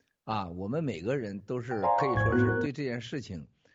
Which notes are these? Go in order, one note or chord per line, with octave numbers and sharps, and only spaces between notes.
G5
C5 D5 F5 G#5 A#5 C6
F#5 C#6
A#1 E2 A2 C5 G#6
A2 B3 C4 F#4 F#6
A#4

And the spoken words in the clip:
啊。我们每个人都是可以说是对这件事情